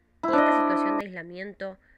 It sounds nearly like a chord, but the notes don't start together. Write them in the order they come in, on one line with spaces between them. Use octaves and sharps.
E4 C5 D4 D#5